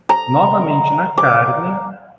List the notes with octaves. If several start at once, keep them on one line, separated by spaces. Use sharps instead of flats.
A#5
D6